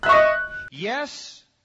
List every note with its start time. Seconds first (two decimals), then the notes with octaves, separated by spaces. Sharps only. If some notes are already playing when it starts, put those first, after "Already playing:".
0.03 F#6
0.06 E5
0.09 C#6
0.12 D#5